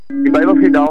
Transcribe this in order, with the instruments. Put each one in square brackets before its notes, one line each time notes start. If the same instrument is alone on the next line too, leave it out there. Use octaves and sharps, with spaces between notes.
[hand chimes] C#4
D#4
C#4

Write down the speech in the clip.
Die Bybel sê daar